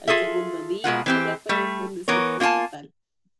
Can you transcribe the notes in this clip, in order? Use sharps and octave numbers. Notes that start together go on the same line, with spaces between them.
F4 G#4 A4 E5
B2 G#3 F4 F#5
E3 C4 G4
G3 A3
E3 B3 A#4 C#5
A#3 F4 G4 G#5 A5